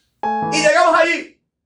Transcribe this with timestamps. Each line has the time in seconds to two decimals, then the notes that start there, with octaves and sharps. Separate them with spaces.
0.23 A3 G#5
0.42 E3